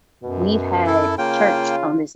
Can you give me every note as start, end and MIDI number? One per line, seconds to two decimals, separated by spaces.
0.23 1.15 42
0.23 0.92 47
0.87 1.15 64
0.87 1.15 69
1.18 1.98 49
1.18 1.76 58
1.18 2.05 65
1.18 1.76 79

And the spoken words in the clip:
We've had church on this